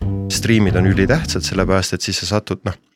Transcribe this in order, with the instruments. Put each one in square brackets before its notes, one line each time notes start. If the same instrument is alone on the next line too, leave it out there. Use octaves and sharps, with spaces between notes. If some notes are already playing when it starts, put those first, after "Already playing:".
[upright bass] G2
G1
C2 G#2
D#1 B3
D#2 D3
F1